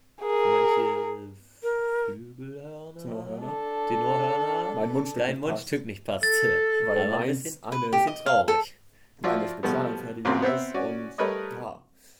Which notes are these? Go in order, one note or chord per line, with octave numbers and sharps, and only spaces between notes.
G#4 A#4
A#4
D4 A4
A4 A6
B4
G4
D#5
F5
A4
F3 F4 F#4 D5 E5
B2 F3 G3 A3 B3
A1 F2 C#3 C4 F#4 C6
B3 C4 C5 E5
C#4 F#4 D5
G3 A3 A#4 B4 C#5 D#5